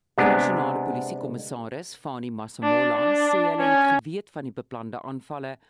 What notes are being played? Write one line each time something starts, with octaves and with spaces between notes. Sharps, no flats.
C3 G#3 B3 D4
D4
D4
C#4